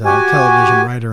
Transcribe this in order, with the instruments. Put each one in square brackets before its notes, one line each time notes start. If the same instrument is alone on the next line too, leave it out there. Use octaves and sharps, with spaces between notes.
[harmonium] F#4 G4 G#5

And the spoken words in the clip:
uh, television writer